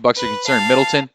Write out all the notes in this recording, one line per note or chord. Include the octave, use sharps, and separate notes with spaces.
B4
F5 A5